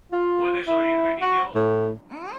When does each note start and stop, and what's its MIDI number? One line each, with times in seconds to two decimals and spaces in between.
0.11 0.59 65
0.67 1.13 64
1.20 1.42 66
1.55 1.89 45